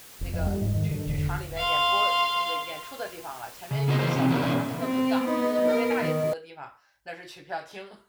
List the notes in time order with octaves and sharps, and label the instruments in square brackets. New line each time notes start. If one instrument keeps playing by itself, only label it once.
[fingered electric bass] F1
F2
G3
G#2
D#3
D3
E1
[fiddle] F5 C6
[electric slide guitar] C#3
A#3 B3 F4 F#4 C5 D#5
E3 F#3 F4 A#4 C5
C3 C4 C#4 D#4
E3 F#3 B3 D4 D#4 A#4
A#2 C#4 D4 E5
[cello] C4
B3 D#4
A#4
D#3